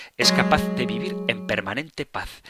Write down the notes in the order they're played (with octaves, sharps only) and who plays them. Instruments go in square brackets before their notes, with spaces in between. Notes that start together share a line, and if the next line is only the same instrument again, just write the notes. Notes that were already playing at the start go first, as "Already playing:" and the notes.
[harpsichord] F#3 [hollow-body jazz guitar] G#3 G#4